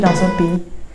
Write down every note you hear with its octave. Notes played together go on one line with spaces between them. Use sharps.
F3 B4